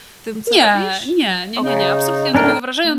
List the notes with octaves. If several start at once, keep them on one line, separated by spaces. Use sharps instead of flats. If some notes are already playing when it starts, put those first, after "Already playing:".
C#3 D#4
A2 C#4 D4 A#4 G5